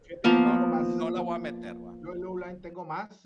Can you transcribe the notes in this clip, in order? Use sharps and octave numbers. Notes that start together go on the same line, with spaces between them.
F3 A#3 B3 A#4